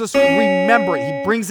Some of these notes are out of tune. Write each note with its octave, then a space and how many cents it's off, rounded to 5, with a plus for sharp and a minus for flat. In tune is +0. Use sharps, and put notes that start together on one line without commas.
C#4 +5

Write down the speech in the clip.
us remember it. He brings